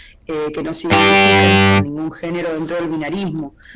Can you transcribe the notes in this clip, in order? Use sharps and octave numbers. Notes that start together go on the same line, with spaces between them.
G2 G4